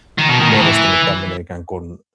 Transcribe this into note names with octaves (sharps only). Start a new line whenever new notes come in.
D#3
B2
D#3
A2
E3